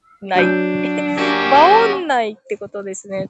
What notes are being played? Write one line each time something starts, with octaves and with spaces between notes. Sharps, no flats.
F#3 D4 G6
A#3 C#4 F#4 G4 E6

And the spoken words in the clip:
ない。バオないってことですね。